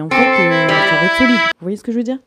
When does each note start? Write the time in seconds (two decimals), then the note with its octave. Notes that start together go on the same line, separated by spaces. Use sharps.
0.11 C4 A4
0.31 A4
0.50 E4
0.69 G3 E4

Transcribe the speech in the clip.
en fait, ça va être solide. Vous voyez ce que je veux dire?